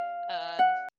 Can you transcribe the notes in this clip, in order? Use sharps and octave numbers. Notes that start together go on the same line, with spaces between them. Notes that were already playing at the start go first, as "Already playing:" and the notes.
Already playing: F5
F#5